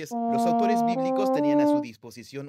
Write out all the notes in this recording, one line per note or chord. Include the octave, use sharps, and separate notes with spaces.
A#3
C4
D4